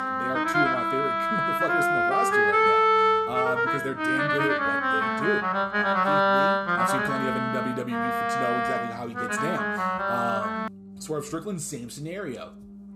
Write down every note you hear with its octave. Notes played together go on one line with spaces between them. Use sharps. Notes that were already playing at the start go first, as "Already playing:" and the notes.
Already playing: C4
D#4
E4
F4
E4
E4
E4
F4
G4
G#4
A4
A4
A#4
A#4
E4
D#4
D4
D4
D#4
D4
C#4
C4
A3
G#3
F#3
G3
G#3
G3
F#3
G3
F3
F#3
G3
G#3
A3
A#3
B3
G#3
A3
G#3
F#3
G3
A3